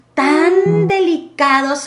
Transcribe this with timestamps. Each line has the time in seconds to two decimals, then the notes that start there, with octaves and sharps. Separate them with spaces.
0.19 F#4
0.66 E3